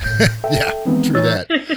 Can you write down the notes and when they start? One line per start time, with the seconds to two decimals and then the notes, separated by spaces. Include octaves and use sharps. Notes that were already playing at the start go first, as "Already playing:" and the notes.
0.04 A2 G6
0.44 A4 E5 G5
0.85 D#3 E3 G#3 B3 C4 D#4
1.15 E3 D#4 C#5 E6 A6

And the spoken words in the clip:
yeah, true that.